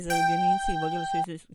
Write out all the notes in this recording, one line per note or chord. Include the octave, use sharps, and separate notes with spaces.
G5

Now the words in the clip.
zaljubljenici i voljeli su